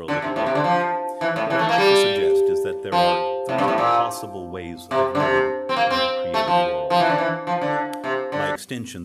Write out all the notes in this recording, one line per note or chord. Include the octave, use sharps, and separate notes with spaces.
D3
C3
A2
C3
D3
F3
E3
A2
E3
A3
A#3
G3
F3
A2
G2
A2
A#2
C3
D3
C3
C4
A#3
C4
A3
F3
F3
E3
D3
E3
F3
D3
C3
D3